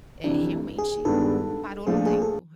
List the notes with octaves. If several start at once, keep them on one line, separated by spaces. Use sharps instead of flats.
F2 C3 E3 D4
G#4
G2 D#3 G#3 B3 D4 A4
A#2 F3 A3 D4 F4 G#4
A4
G#4
A4